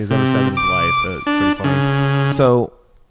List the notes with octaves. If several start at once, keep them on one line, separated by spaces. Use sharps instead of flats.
C3
D6
D4
C#3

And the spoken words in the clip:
he's ever said in his life. Uh, It's pretty funny. So,